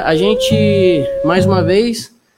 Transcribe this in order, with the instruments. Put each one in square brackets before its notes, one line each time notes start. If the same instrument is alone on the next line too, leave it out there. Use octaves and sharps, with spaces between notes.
[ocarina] A#4
B4
C5
[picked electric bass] G#2 D#3 G#3 [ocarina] C#5
[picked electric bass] G#2 D#3 G#3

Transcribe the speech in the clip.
A gente, mais uma vez,